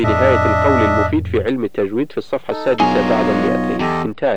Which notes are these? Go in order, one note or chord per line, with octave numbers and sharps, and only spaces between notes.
F2 A2 D4 D#5 E5
D#4 A4
B1 D3 F4 G#4 A#4 C#5 D#5
E2 G4 A4 D#5